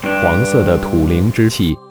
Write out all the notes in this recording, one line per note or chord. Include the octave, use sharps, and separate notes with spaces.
G2 D4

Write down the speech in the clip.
黄色的土灵之气，